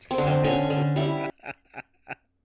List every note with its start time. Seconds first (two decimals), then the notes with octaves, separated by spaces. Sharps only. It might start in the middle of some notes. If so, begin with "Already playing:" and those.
0.11 C4
0.18 D3
0.27 C4
0.44 D3 C#4
0.70 D3
0.96 G3 E4